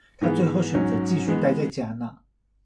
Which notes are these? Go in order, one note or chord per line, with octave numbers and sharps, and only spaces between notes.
G#2 E3 B3 G#4
G#2 F#3 C#4
E3 G#3 B3